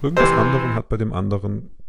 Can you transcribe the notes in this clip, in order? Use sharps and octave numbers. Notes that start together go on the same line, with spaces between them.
C3 E3 C5